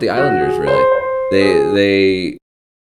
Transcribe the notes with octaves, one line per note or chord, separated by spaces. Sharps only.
F#4
G#4
C5
C5
G#4